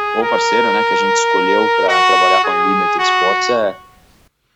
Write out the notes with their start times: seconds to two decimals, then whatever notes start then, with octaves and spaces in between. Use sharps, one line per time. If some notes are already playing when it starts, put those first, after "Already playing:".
Already playing: G#4
0.23 A#4
1.88 F#4
2.44 G#4
2.99 F#4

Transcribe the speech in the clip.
o parceiro, né, que a gente escolheu para trabalhar com a Limited Sports é